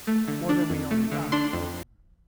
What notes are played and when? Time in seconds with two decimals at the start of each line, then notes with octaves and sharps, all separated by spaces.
0.07 A3
0.28 D3
0.49 D4
0.70 F2
0.91 A3
1.12 D3
1.32 D4 C6
1.53 F2